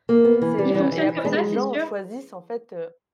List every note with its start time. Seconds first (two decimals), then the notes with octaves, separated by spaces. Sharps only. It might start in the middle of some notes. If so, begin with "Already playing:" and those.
0.09 A#3
0.25 B3
0.42 E3
0.58 G3
0.75 E3
0.92 E3
1.09 E3
1.25 G#3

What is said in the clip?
C'est Il fonctionne comme ça, les gens choisissent en fait, euh